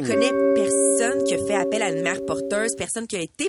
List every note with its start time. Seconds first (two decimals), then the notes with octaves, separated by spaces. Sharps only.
0.10 C#4 G4 C#5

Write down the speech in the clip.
je connais personne qui a fait appel à une mère porteuse, personne qui a été